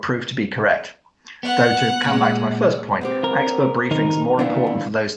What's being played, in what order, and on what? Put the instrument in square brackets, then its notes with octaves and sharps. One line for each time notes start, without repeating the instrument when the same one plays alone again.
[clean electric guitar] B3 [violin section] F#5
[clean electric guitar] A#2 G#3
[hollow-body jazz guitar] B3 C4 G4
[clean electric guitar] A#4
D#3 D#4 A#4
[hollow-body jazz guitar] A#2 E4 F5 [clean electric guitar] B3 D4
[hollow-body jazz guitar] D#2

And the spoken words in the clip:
proved to be correct. Though, to come back to my first point, expert briefings are more important for those